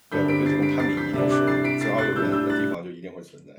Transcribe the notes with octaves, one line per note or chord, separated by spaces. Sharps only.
G2 D3 G3 C4 G6 B6
B6 D7
A6 C7
B6 D7
A6 C7
G6 B6
C3 G3 D4
D6 F#6
A6 C7
B6 D7
A6 C7
F#6 A6
A2 G3 D4 E6 G6
E6 G6
F#6 A6